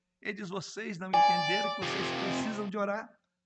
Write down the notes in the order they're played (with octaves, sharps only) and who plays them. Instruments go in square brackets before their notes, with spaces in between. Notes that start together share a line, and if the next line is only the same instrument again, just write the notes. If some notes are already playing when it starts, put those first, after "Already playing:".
[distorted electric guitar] D5 [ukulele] G#5
[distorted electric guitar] F2 C3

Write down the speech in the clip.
Ele diz: vocês não entenderam que vocês precisam de orar.